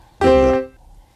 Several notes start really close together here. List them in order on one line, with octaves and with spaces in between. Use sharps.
G4 C4 C5